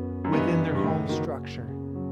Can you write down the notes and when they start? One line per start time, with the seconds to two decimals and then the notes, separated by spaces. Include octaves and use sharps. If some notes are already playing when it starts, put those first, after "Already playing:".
0.24 F#2
0.32 G2 E3 B3 D#4
0.75 G2
0.84 A2
1.09 D#3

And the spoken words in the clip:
within their home structure.